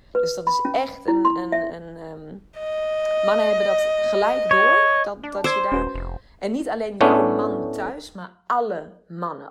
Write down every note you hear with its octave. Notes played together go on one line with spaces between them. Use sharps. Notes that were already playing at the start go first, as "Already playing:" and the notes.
B4
B5
C#4
E4
C6
E5
D#5
C#5
D4
C5 D6 E6 G#6
D#1 C#4 F#4 B4
F1
A2 A3 B3 C#4 D4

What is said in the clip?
Dus dat is echt een. een, een um, mannen hebben dat gelijk door. Dat, dat je daar en niet alleen jouw man thuis, maar alle mannen.